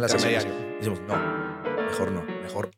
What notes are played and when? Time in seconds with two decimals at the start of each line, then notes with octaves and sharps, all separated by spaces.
0.10 G#3 D4 F4
1.11 E2 D3 D#3 G3 E6 F6
1.64 D3 A#3 B4
1.77 A3 A#3 A#4 D5
2.28 F#3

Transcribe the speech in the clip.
las intermediario. Decimos, no, mejor no, mejor